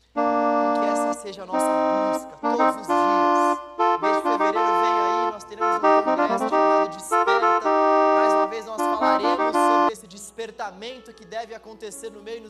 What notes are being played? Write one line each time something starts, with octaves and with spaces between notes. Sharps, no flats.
A#3 D4
C4 D#4
A#3 D4
C4 D#4
D4 F4
F4 A4
D#4 G4
D4 F4
D#4 G4
F4 A4
F4 A4
D#4 G4
C4 D#4
D4 F4
G3 A#3
A3 C4
D#4 G4
F4 A4
G4 A#4
F4 A4
D#4 G4
D4 F4
C4 D#4
D4 F4
D#4 G4
D4 F4